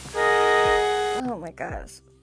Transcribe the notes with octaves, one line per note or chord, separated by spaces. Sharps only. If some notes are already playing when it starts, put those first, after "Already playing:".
G#4 A#4 D#5 F#5